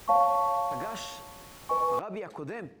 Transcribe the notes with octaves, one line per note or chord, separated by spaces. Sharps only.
C#5 F5 A5 C#6
B4 D#5 G#5 C#6